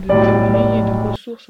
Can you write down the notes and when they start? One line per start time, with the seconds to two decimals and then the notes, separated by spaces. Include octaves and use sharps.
0.09 B1 A2 G3 D5
0.54 D5